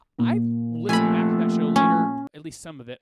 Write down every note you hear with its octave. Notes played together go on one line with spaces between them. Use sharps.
A#2
F3 A3 G#5 B5
C#4